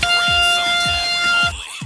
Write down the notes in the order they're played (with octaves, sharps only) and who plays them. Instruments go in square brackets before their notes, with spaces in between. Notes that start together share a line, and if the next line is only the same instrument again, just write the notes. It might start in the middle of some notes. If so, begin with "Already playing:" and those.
[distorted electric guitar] F5